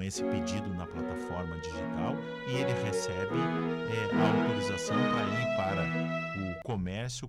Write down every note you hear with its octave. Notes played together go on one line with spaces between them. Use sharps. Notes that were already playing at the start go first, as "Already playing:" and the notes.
F#3 A#3 C#4 G#4
F#3 B3 A#4
E3 A#3 C#4
B4
F#3 C#4
A#4
E3 B3 G#4
A#4
E3 G#3 B3
B4
D#3 G#3 B3 D#5
E5
E3 B3 E5
E5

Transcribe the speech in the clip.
esse pedido na plataforma digital e ele recebe é, a autorização para ir para o comércio,